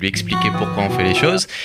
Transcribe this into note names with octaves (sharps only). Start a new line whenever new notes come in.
G#2 F3
F#4
D#2 B3 G5 D#6
B2 E3 F#4
F4 F#4 C#5 E5 G5 E6